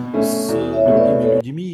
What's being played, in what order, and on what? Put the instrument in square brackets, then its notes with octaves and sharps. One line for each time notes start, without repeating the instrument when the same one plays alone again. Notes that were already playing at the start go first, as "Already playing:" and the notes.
Already playing: [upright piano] B2
A3 C#4
[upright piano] E2 [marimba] F#4 A4
[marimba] C#5 E5
[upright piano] B2 A3
[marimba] B4 D5
A4 C#5